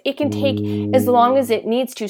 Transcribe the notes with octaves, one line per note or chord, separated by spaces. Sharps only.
G#2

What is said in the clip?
It can take as long as it needs to.